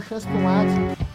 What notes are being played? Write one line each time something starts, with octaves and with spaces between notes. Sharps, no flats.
F#2 C#3 F#3 F#4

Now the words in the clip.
chance pro Madison.